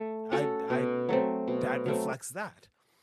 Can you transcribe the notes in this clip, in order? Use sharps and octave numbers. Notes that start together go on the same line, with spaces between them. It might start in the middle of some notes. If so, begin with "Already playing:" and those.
Already playing: A3
C#4 F#4 A4
B2
F#3 A3 C4
B2
F#3 A3 C4